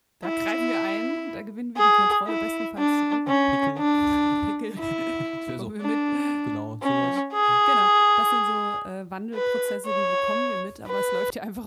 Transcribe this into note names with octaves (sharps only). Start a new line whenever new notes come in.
E4
G#4
E4
D4
C#4
D4
E4
D4
C#4
G#4
B4
C#5
B4